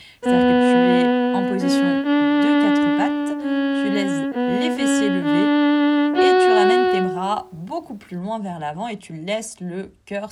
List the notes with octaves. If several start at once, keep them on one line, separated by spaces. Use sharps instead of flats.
B3
C#4
D4
C#4
B3
C#4
D4
F#4